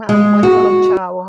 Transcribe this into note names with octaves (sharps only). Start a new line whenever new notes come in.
G#3
F#4